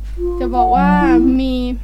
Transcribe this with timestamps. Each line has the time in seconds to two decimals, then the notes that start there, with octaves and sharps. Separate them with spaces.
0.18 F4
0.55 F#5
0.74 F#3
1.00 E4
1.21 C4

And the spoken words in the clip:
จะบอกว่ามี